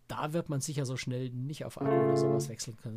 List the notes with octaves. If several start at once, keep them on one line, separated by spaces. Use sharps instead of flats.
C#3 A3 F4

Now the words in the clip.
da wird man sicher so schnell nicht auf Akku oder sowas wechseln können.